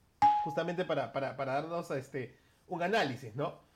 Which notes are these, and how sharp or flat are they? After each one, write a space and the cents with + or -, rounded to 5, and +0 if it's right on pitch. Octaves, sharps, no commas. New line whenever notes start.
G#5 +10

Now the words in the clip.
justamente para, para, darnos este, un análisis, ¿no?